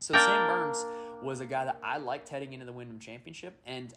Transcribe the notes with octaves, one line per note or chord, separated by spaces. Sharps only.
A#3 D4 A#4 D5 G5 A#5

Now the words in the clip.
So Sam Burns was a guy that I liked heading into the Wyndham Championship, and